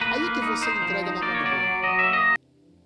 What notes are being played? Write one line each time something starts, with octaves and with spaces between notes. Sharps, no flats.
A#3 B4
A#3
D#4
D#4 C5
F3
D#4
A#3 D5
C#5
F#3 D5
F#3
F#3 D#5
A#3 E5
D#5